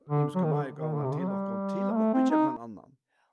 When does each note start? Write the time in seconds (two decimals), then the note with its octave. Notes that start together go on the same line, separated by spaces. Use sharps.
0.09 D3
0.35 F#3
0.44 D#3
0.52 D3
0.78 D#3
0.95 D3
1.04 C3
1.12 D3
1.20 F#3
1.29 G3
1.91 A#3
1.97 A3
2.14 C4
2.31 D#4